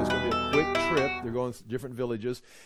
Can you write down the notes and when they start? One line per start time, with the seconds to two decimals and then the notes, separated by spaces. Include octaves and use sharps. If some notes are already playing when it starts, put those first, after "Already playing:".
Already playing: E2 B2 G3 D#4
0.10 B4
0.31 A4
0.53 G4
0.75 E4
0.97 F#4